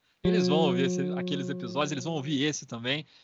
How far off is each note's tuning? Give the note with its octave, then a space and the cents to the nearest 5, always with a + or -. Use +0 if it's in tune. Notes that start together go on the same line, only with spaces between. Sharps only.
F#3 -40